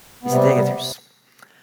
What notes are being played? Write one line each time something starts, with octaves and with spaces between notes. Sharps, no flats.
C3 G3 B3